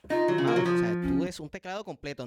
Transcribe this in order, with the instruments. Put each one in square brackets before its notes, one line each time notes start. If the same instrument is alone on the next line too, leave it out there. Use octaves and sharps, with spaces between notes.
[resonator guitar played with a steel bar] D#4 [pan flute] F4
[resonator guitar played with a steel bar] F#3
C#3
A#3
F#3
F3
[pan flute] C#4